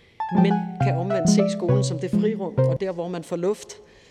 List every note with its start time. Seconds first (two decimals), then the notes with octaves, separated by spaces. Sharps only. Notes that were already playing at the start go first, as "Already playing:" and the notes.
0.20 A5
0.29 G#5
0.35 F3 G#3 G5 A5
0.50 F#5 G#5
0.80 C3 F5 G5
1.10 E5 F#5
1.25 F3 G#3
1.39 D5 E5
1.69 C3 B4 C#5
2.13 F3 G#3
2.58 C3 A#4 C5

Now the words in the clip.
men kan omvendt se skolen som det frirum og der, hvor man får luft,